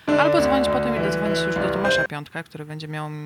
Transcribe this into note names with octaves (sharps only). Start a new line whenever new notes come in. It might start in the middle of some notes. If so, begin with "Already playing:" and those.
D3 D4
D2
D2
E3
E3
C2
C5